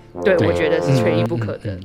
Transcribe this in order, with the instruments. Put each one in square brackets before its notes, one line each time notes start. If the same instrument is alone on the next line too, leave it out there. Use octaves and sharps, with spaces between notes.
[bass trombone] F2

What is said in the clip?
对，对我觉得是缺一不可的。